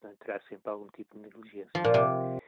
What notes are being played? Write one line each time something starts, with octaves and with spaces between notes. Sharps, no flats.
F3
A#2
C3